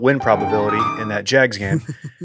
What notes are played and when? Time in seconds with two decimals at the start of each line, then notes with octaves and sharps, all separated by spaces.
0.20 G5
0.29 F#2 D#3 G#3 F#5
0.40 G5
0.50 A5
0.59 A#5
0.69 D#6
0.79 D6